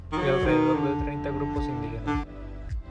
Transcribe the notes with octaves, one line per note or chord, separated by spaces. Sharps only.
D#3
F#3
D#3
D3
D3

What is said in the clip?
y alrededor de 30 grupos indígenas.